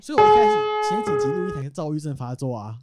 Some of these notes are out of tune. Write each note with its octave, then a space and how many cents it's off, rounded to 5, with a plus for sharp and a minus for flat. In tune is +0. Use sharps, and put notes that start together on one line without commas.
G#4 +35
G#4 +5